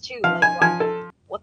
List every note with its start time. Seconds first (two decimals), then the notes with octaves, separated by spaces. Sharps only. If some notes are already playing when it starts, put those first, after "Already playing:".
0.24 F3 F5
0.42 G#5
0.61 F3 G#5
0.80 A4